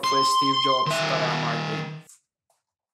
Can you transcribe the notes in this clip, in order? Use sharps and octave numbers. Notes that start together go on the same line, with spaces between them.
C6
D#3 E5